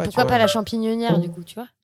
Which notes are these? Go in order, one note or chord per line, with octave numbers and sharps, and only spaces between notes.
A#4 C5 A5
D5 E6 G6
E3 F3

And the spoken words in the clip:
Mais tu pourquoi vois. pas la champignonnière, du coup, tu vois?